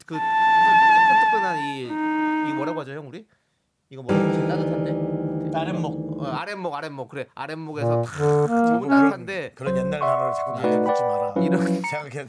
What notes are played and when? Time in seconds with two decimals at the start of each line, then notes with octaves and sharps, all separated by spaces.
0.18 A5
1.88 D#4
4.09 D2 D#3 E3 G3
7.75 A#2
8.14 D3
8.47 A#3
8.86 C#4
9.67 A#1 F#3 C5
10.01 D5 E5 F#5 C6 C#6
10.64 A3 D#4 F#4 B4 D5 F#5
10.86 B4 D5 F#5 G5 B5
11.36 F3 F#3 C#4 E4 B4 F5
11.84 A#5 C#7